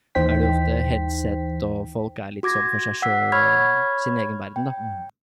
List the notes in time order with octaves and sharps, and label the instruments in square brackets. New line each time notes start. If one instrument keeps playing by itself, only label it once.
[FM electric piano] D#2 E3 D#4 C5 G5 B6
[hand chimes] F#4 D6 G#6 A#6
F#5 E6 B6
C#5 B5 C#6 F6 G#6
G5